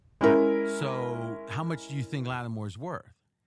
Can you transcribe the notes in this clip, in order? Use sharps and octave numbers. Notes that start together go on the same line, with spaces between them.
G#3 C#4 E4 A#4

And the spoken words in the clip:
All right, so how much do you think Lattimore's worth?